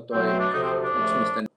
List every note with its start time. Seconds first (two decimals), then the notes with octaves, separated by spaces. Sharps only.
0.12 B2 F#3 A3 C4
0.26 C4
0.39 D4
0.53 D2 C3 F3 D#4
0.63 C4
0.83 D4
0.94 D#2 C#3 F3 A3